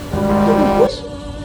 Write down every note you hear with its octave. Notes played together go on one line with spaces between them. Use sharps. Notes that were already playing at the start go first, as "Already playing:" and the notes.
G#1 G3
G#2
F3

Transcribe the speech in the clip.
τον παππού σου